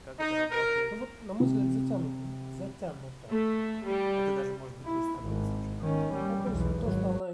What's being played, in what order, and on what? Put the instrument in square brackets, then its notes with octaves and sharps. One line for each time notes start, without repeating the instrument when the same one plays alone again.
[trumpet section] D#4
A#4
[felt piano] C3
[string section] A3
G3
[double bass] E4
G#1
D#3 C#4
G3
B1 E2
G#1 F#3